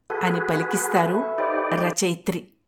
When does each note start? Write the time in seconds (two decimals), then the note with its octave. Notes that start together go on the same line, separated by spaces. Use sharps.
0.10 F#4 G#4 A4 B4 D#6
1.11 B4 E5 C#6
1.38 D#4 G4 B4 C5 D5 F5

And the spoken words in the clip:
అని పలికిస్తారు రచయిత్రి.